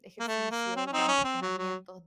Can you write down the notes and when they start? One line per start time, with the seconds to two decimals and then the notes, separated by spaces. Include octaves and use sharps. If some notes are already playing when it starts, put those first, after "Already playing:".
0.20 A#3
0.27 A3
0.51 A#3
0.76 C4
0.86 C#4
0.93 C4 D#4
1.08 C#4
1.24 C4
1.42 F#3
1.58 F#3